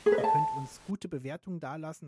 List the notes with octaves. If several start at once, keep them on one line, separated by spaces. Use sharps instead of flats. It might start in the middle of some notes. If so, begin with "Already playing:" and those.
G#4
B4
D#5
A5